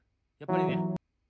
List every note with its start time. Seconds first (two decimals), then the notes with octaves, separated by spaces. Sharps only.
0.48 E3 F#3
0.69 F#3